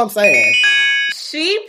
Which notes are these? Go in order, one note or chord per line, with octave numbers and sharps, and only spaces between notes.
D#7
C#7
D#7
F#7
G#6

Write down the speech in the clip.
I'm saying. She